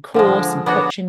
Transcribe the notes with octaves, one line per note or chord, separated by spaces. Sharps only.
D3 F3 G#3
B3 D4 F#4 C#5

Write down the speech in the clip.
course, some coaching